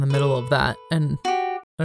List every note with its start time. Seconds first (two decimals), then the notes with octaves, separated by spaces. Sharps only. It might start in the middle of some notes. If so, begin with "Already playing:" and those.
0.10 A4 B4
1.25 F#4 G4